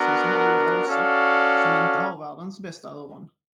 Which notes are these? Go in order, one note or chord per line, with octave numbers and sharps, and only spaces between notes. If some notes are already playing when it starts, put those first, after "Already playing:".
Already playing: B3 D4 F#4 A#4
C#4 F#4 A4 D5 F5